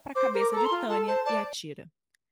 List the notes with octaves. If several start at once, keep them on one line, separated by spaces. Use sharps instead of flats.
C5 D6
A#4
D6
A4 A#5
C6
F4
A4 A5
C5 A5
D5 A5